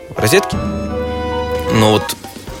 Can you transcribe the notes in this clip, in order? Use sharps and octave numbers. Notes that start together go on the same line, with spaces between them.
E4 F#4 G#4
D#2 G#2 G#3 D5 E6
B4 F#5 B5
C#5 G#5 D#6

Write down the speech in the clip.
розетки, но вот